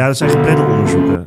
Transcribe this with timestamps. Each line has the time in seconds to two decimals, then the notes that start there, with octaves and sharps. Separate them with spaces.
0.21 E1 D2 D3 F#3
0.84 C#3 F3 A3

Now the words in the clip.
Ja, dat zijn geplande onderzoeken.